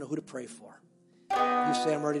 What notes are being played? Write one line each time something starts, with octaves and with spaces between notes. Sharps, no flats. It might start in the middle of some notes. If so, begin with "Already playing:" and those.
B3 D4 D#4 G4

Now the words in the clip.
know who to pray for. If you say, I'm ready